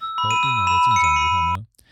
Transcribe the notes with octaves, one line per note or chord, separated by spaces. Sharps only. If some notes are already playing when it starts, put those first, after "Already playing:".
Already playing: E6
B5
D#7
E6
B5 E7
E6
C#7
D#7
B5